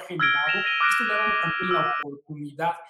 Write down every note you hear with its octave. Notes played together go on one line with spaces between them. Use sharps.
E6 F6 G#6 A#6 D7 G7
F6 A#6 D7 E7 F7
A#6 D#7 G7
D6 F6 F#6 A#6 D7
E6